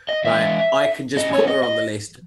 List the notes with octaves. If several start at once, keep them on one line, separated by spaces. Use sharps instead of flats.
D#5
A2 E3 G#3 E5
A2 G#3 C#4 D#5
C#5
D#5
D#5